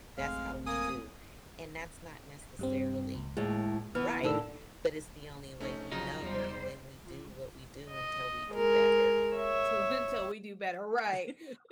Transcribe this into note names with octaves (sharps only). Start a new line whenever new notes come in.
A1 F#2 G#3 A3 C4 F5
A#3 G#5 D#6
G2 G3 C4
C#2
D#2 A2 G#3
E3 B3 F6
A2 D3 D#3 A4 E6
A#1 A3 C#4 D#4
A1 C#3 F3 F#3 D#4
E2 G3 C5
D#5
G#3 A#4
C#5 E5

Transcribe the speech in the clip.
that's how we do and that's not necessarily right but it's the only way we know and then we do mm-hmm. what we do until we do better to until we do better right